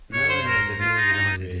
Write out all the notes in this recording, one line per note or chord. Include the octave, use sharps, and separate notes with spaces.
C#5
C5
A#4
F4
D#4
D#4